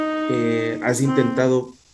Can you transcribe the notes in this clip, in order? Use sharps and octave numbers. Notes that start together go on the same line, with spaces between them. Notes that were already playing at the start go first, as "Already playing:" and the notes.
Already playing: D#4
C4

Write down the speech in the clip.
eh, has intentado